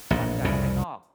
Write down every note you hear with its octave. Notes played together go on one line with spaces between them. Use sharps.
A#1 A2
C2 F2 C#3